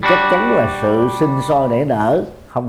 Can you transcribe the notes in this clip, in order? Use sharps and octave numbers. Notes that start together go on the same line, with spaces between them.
G3 D4 F#4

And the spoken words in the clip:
chắc chắn là sự sinh sôi nảy nở không